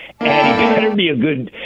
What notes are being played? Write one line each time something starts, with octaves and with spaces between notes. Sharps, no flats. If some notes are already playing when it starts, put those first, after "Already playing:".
A#3 E4 A4 D5 G5
A#3
A#3
A3